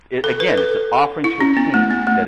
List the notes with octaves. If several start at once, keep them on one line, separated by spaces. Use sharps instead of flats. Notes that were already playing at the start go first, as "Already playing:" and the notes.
A4
B4
A4
E4
C#4
B3
A3
B3
A3